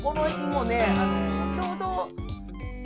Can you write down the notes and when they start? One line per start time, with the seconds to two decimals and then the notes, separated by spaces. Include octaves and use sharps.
0.16 F3 F#3
0.80 G3 C#4 G#4 E7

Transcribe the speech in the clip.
この日もね、あのちょうど、